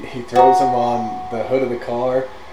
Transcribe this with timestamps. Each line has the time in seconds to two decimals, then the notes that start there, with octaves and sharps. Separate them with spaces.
0.36 F#4 A#5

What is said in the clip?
he throws them on the hood of the car,